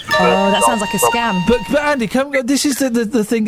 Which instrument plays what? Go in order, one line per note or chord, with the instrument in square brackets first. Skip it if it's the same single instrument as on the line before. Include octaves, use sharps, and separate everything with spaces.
[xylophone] D#5 D6 A6 [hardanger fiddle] A#5